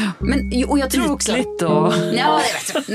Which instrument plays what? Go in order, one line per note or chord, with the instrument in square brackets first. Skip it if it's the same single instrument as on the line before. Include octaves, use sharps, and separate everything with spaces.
[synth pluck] C2 G3 C#7
G#4
E3 G#3 F4 A4 D#5
A#4 F5 F#5 A5 A#5 C6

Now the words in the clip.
Men, och jag tror också... Ytligt och Ja, det vet jag.